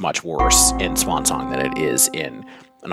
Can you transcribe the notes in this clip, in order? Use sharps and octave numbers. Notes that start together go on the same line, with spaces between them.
A1 C4 F4 F#5 C#6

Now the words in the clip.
much worse in Swan Song than it is in an